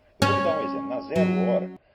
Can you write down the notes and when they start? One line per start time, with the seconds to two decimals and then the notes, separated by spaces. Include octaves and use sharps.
0.22 C#4
1.16 F#3